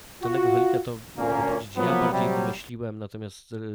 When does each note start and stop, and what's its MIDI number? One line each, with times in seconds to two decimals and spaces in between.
0.23 0.81 65
0.23 0.81 66
1.18 1.56 38
1.18 1.56 46
1.18 1.56 58
1.18 1.56 61
1.77 2.10 53
1.77 2.10 54
1.77 2.10 58
1.77 2.10 59
2.12 2.51 48
2.12 2.51 54
2.12 2.51 55